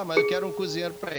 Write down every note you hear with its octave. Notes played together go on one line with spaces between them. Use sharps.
G#4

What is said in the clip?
ah, mas eu quero um cozinheiro para